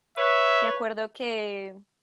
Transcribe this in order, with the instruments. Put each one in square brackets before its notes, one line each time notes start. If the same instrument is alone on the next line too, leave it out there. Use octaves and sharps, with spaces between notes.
[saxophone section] B4 C#5 [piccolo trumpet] E5